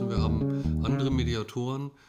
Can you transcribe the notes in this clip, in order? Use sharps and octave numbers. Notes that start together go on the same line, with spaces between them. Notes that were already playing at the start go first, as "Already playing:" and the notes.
Already playing: G3
D#2
C#3
D#2
C#3
D#2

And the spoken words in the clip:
Und wir haben andere Mediatoren.